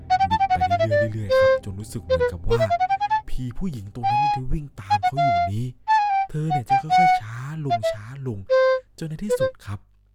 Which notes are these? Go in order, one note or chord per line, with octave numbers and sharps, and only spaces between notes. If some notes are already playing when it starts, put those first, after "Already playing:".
F#5
G5
A5
G5
F#5
F#5
F5
E5
D5
C5
C5
B4
A#4
E5
F5
F#5
G5
G#5
A5
G5
G#5
G#5
F#5
F5
A5
G#5
G5
F#5
G5
F#5
F5
E5
C5
B4
C5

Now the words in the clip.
บิดไปเรื่อยๆเรื่อยๆครับจนรู้สึกเหมือนกับว่าผีผู้หญิงตัวนั้นเนี่ยที่วิ่งตามเขาอยู่นี้เธอเนี่ยจะค่อยๆ ช้าลงช้าลงจนในที่สุดครับ